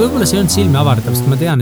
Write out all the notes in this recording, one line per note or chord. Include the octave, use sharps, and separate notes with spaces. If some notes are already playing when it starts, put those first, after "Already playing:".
Already playing: E2
F#2
A2
B2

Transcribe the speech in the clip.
võib-olla see ei olnud silmi avardav, sest ma tean,